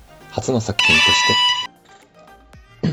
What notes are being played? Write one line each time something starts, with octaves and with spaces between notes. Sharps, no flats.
B5
A5
C#5
D5
B5